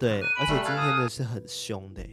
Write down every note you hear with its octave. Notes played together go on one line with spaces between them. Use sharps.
A#5 D6 F#6 D#7
G#5 B5 D7
G3 A3 E7
A4 F5 G#5 F6 F#6 G#6
D#6 E7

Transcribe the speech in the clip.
对，而且今天的是很凶的。